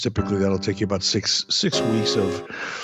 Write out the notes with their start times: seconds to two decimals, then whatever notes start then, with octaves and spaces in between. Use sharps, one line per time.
0.18 G2 E6
1.72 G#1 C4 F4 G#4 C#5 D#5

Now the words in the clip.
typically that'll take you about six six weeks of